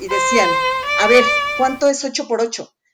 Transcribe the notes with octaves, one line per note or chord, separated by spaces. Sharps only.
C5
D5